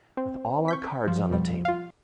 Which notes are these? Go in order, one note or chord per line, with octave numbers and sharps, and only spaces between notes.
C4
C#6 G6 B6
F3
F2 B2 G3
F4 F5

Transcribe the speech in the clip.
with all our cards on the table,